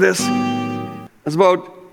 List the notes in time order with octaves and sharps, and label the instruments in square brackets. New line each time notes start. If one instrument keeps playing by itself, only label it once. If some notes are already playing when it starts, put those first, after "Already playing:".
[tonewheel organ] A2 D#3 F#3 [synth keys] G3 B3 D#6 [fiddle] G4